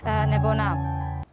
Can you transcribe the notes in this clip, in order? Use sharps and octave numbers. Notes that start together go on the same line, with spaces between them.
E2 C#3 F#3 G#5
G5
G#5
G#5
A5
G#5
G5
B5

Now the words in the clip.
nebo na Eh,